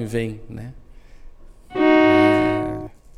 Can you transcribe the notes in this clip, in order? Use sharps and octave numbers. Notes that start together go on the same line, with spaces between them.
D#4 F#4